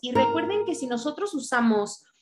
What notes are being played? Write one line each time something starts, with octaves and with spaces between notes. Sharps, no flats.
A#4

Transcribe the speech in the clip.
y recuerden que si nosotros usamos